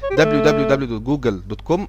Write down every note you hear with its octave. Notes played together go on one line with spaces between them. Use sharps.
C#5
G4
C5
A3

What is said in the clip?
www.google.com